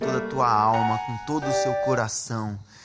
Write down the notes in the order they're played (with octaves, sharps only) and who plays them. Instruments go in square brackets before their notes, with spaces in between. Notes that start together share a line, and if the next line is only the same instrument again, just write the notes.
[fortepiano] G3 A3 A#3
F#5 G#5 A#5
[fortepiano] G4 [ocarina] D5